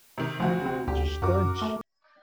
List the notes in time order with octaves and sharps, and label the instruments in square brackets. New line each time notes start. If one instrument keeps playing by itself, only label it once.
[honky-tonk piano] C3 D#3
[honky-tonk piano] D2 F#4 [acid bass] F3
[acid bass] C4
[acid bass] D2 [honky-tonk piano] G4
[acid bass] F#2 [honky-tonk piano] F#4 A#4 D6
[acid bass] A3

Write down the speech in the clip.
muito distante